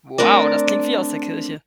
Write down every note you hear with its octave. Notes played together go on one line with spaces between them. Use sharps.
A3 C4 D4 A#4 D5